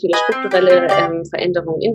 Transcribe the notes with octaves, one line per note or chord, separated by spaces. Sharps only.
B4 D#5 G#5
C4
G4 D5 F5
C4
G4 D5 F5